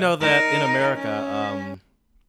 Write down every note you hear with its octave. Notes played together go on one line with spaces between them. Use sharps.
D#4 A#4
C#4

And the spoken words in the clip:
know that in America, um,